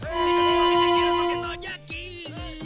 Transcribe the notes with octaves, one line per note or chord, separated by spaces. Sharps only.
F4 B5